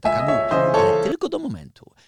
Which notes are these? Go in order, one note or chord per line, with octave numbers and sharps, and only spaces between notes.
C#2 E5 G#5
D#5
C#5 E5
C#3 E3 C5 D#5
A4 C#5